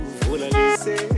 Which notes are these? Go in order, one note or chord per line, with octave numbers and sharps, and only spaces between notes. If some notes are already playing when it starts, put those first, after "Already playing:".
G#4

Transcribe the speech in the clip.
faut la laisser,